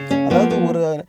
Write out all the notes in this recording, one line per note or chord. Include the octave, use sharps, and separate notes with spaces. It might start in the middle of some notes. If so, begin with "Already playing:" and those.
Already playing: C#3
C#4
F3 A#3 B3
B3